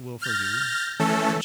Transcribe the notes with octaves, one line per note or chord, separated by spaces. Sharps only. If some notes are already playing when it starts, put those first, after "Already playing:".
F6 G6 A6 A#6
E3 A3 C#4 A4